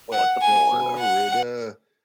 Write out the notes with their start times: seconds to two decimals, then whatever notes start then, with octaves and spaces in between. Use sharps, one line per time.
0.12 F#5
0.41 G#5
1.00 F#5